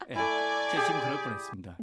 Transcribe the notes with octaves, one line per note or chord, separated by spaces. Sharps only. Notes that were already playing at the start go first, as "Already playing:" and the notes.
A3 E4 D5 G#5
G4 G#4